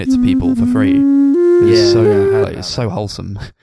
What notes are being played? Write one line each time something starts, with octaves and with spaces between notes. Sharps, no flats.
C4
B3
C4
C4
A#3
B3
C4
C#4
F4
G#4
G4